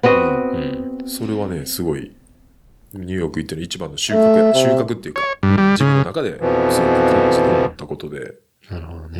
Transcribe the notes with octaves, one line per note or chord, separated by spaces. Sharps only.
B3 C4 F#4 D#5
A3 E5
C3
C#5
G2
G3
C#3
F2 B2 E3 F3